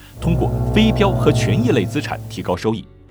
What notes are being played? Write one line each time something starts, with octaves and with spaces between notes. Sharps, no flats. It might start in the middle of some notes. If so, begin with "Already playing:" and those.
B1 A2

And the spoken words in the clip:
通过非标和权益类资产提高收益。